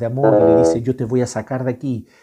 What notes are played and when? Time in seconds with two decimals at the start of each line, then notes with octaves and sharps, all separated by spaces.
0.23 A2
0.31 G#2
0.40 E2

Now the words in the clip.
de amor y le dice, yo te voy a sacar de aquí,